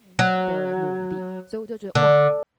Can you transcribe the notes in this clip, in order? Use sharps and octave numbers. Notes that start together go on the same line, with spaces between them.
F#3
D3